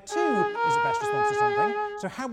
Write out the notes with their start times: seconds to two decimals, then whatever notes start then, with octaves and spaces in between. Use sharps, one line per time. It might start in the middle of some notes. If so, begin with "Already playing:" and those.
0.11 G#4
0.58 A#4
1.04 G#4